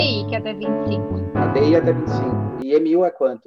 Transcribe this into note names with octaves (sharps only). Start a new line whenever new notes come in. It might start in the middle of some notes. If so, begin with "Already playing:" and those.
Already playing: G#2 D3 A3 C#4
D3 A3 C#4
G#2
F#2
D2 G#2 C#3 E3 B3 F#4
A2
B2
D2 A2 C#3 E3 B3 F#4
G#2